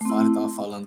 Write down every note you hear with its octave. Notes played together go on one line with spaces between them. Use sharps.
A3 C4 E4